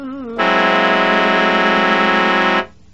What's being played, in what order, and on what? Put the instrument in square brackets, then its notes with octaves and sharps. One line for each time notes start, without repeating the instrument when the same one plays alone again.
[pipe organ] F#3 G#3 C4 E4